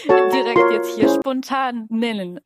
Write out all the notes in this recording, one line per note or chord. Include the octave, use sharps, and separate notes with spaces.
F#4 A4 C#5 A5
A#5
F4 A#4 C#5 C6
C#4 E4 G#4 C5